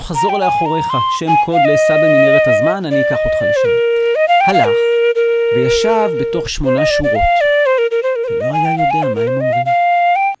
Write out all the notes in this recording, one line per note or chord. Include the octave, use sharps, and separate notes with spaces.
A#5
G5
G#5
A#5
C6
G#5
F5
D#5
D5
D#5
D5
C5
A#4
D#5
F5
G5
F5
A#4
A#4
C5
D#5
D5
D5
F5
D5
C5
A#4
A#4
C5
A#4
C5
A#4
D#5
G#5
G5
F5
G#5
C5
A#4
C5
D#5
F5
F5
G5